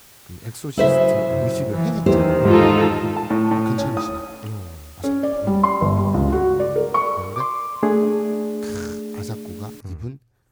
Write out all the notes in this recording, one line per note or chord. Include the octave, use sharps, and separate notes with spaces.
C#3 F#3 E4 C5 E5
F#2 C3
E3 F3
E2 D#3 E3 G4 C5
G#2 D#4 F4 A4
A5
A2
A2
C#4
D#6
C#4
D5
G3
C6
G1
G3
C#2
F#4
D5
A#4
C#6
C6 D6
A3 D4 G#4